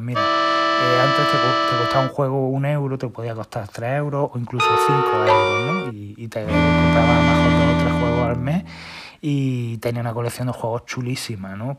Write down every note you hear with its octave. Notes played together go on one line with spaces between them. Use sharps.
E4 D5
F#4 A4 A#4 D#6
C#5 A5 B5 D6
E2 D4